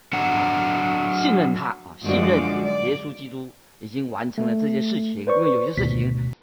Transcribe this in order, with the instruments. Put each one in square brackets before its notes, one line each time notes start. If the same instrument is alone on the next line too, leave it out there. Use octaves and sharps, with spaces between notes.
[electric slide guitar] F#3 D4 A4 F#5 A#5
[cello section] F#2 D3 F3 G#3 F#4 D5
D5
[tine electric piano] A3
B4 C5 D5 C#6
G#1 D2 B2 B6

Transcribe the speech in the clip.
啊信任他啊，信任耶稣基督已经完成了这些事情，因为有些事情